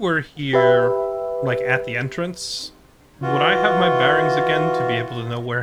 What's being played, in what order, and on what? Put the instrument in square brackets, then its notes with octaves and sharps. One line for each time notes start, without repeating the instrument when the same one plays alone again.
[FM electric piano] G4 B4 E5
[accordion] E3 F4 F#4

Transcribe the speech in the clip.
we're here, like at the entrance, would I have my bearings again to be able to know where